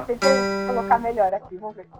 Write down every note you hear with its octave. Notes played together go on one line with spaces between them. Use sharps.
G3 B5